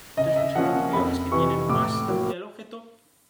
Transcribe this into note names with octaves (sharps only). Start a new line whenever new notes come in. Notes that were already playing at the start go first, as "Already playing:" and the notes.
C#3 D#5
E5
F3 A#3 C#4 F4 F#5
F2 B5
C3 E3 C#6
A2 D6
F#3 A#3